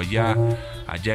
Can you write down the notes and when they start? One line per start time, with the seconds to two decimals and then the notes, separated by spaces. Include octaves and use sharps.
0.16 A#2
0.25 A2
0.34 A#2